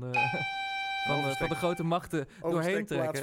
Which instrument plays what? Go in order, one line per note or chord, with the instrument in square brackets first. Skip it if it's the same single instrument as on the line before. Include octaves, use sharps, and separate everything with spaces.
[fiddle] G5 [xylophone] G#5 D#7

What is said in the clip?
de, van, de, van de grote machten doorheen trekken.